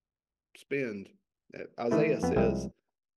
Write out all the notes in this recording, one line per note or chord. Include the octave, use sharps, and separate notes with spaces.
D#3 E3 A3 E4
F2 B3
C2 F3 G#3 E5 G5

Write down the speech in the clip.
spend uh, Isaiah says,